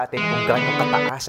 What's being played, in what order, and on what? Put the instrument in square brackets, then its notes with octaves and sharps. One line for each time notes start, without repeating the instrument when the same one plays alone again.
[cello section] E3 [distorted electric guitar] G#3
[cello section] D3 [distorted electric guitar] B3